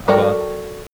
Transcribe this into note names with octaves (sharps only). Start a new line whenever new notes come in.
F#3 A4 A#4 D5 G5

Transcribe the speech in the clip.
aber